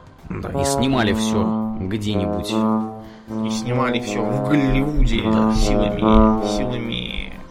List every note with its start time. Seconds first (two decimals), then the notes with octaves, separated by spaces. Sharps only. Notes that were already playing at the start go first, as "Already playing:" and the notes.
0.54 C#3
0.93 A2
2.10 G#2
2.49 A2
3.28 A2
3.67 B2
4.06 G#2
5.23 A2
5.62 G#2
6.01 A2
6.40 G#2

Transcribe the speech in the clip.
Да, и снимали все где-нибудь. И снимали все в Голливуде Да. силами, силами